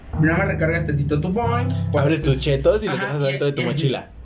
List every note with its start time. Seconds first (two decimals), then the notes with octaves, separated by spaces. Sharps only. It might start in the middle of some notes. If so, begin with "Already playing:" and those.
0.13 D#2 G#2 D#3
1.43 G2 C3 E3
2.22 B1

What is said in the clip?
nada más recargas tantito tu point. Abres tus chetos y los dejas dentro de tu mochila.